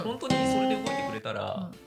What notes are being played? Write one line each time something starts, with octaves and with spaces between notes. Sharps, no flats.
C4
C#4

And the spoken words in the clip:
本当にそれで動いてくれたら、